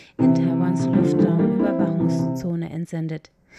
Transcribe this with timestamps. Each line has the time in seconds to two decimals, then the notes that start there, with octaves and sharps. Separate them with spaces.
0.19 C3 E3
0.79 C3
0.93 G3
0.99 D3 F3
1.13 A3
1.19 E3 G3
1.39 G3 A#3
1.59 C4 E4
1.79 E3 G3
2.00 C3 E3
2.19 C3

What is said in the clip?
in Taiwans Luftraumüberwachungszone entsendet.